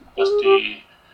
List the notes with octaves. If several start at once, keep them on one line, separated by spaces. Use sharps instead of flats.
G4
G#4
G4